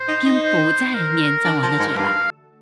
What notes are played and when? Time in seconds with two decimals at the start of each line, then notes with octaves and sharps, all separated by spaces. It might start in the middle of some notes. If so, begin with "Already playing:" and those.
Already playing: C5
0.08 D#4
0.25 D#4
0.43 C5
0.94 A#4
1.45 D4
1.62 F3
1.79 G#2
1.96 G2 F5